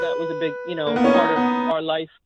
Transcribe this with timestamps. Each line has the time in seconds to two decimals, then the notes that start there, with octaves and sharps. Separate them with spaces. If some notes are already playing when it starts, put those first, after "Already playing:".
Already playing: B4
0.86 A#3
0.96 B3
1.04 C#4
1.14 D#4
1.36 B3